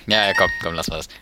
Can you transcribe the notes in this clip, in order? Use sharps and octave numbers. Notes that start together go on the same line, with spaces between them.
A#5
A5
A#5